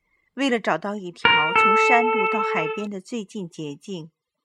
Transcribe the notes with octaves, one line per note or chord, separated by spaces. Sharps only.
A#4
A4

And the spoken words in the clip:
为了找到一条从山路到海边的最近捷径，